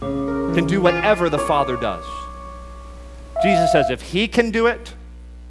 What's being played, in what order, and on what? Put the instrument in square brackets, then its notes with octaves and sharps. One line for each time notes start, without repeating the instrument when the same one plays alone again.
[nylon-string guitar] C#3 [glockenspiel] D6
[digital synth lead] A#4
E3
[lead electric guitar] F4 [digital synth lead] C5 [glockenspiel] G#5 D6 B6
[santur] C#5 [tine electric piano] D6
[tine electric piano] E5 F5